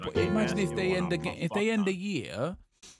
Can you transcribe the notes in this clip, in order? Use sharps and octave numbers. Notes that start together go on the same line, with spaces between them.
D#2 F4 A4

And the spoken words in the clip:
But imagine if they end the ga- if they end the year